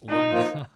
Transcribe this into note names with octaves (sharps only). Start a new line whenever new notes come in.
A#2 D#4
F3 A#3 F4